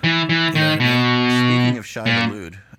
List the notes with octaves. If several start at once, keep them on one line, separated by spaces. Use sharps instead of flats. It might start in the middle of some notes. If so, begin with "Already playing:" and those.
E3
E3
D#3
B2
A#2